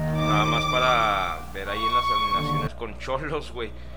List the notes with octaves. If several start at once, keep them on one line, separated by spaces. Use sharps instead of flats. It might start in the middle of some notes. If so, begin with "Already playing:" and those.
Already playing: D#2 D#3
D6
C#6
D#2 D3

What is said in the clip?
Nada más para ver ahí en las alineaciones con Cholos, güey.